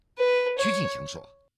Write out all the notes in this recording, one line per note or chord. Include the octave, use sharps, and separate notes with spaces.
B4
C#5